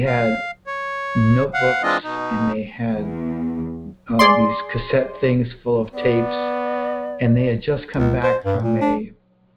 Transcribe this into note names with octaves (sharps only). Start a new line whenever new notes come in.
F5
C#5
F5 F#5
E3 G#3 C4 D4 F4 D#5
B2 D#4
E2
G#4 D5 C6
B3 D5
C#2
C5
G2
A#2
D4